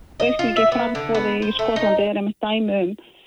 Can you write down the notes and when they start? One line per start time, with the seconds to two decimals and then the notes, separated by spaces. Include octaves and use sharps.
0.20 D#5
0.39 F4
0.56 E5
0.72 B3
0.95 D3
1.15 B3
1.42 C5
1.59 A3
1.76 D#4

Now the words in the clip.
aukningi frambóði í Skotlandi er einmitt dæmi um